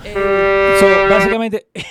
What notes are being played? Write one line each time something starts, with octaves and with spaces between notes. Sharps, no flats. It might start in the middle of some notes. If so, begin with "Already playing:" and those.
G3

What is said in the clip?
Eh, So, básicamente,